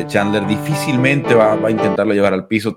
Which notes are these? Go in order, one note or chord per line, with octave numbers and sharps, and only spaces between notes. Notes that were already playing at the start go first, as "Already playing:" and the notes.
Already playing: D3
G3 D4
D3
G3 D4
E3
A3 D4 G4
E3
A3 D4 G4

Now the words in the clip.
Eh, Chandler difícilmente va, a intentarlo llevar al piso.